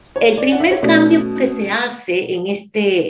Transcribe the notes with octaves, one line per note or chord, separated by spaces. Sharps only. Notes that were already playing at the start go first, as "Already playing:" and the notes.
C#5
D5
F#5
E5
C#5
B2 A3 C#4 D5